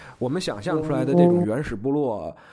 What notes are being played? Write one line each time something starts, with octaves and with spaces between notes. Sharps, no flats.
D#3
F3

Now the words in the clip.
我们想象出来的这种原始部落，